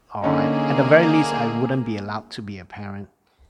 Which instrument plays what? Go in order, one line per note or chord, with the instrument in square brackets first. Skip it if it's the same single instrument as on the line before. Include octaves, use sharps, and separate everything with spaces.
[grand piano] D3 C#4 D#4 [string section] A#3 G#4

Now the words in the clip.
or I, at the very least, I wouldn't be allowed to be a parent.